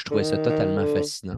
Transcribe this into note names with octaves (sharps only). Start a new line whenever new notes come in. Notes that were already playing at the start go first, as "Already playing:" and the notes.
D3
D#3
D#3
D3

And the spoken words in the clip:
Je trouvais ça totalement fascinant.